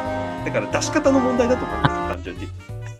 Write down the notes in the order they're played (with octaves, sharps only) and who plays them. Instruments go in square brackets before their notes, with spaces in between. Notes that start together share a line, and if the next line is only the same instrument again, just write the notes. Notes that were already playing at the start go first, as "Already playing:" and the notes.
Already playing: [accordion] G#2 C4 D#4
F3
F3
F3
D#4
F3 D4 F4
G#2
D#4 G4
F3
F4 G#4
F3
G4
F3 D4 F4